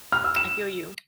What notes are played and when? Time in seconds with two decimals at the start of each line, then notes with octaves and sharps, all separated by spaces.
0.12 F6
0.24 E6
0.36 E7